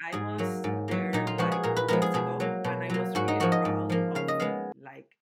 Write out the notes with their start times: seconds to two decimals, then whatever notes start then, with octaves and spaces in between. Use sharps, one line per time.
0.12 G#2 G#4
0.38 F#3 A#3
0.64 G#2
0.88 F#3 A#3
1.13 A#2 D#4
1.27 F4
1.38 F3 G#3 B3 F#4
1.52 G#4
1.63 A#2 A#4
1.77 B4
1.88 F3 G#3 B3 A#4
2.02 G#4
2.14 B2 G#4
2.40 F#3 A#3
2.64 B2
2.90 F#3 A#3
3.15 G#2 F#4
3.28 D#4
3.40 F3 A#3 F#4
3.52 D#5
3.65 G#2
3.90 F3 A#3
4.15 C#3 F5
4.28 D#5
4.40 G#3 B3 F5